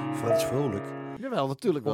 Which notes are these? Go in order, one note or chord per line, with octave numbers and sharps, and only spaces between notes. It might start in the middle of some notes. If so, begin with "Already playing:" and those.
Already playing: A#2 C#3 D#4
A#4 E5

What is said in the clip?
Frans Vrolijk. Jawel, natuurlijk wel.